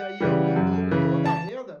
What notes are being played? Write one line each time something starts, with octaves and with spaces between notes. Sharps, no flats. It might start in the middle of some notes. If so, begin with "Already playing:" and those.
Already playing: F#5
C#3 E3 G3
F#2
C#3 E3
A5